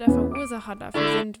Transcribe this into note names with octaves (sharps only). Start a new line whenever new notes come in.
E2 B3 C#4
D6 D7
D3 A3 E4